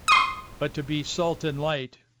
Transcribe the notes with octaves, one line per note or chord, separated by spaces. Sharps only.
C6 D#6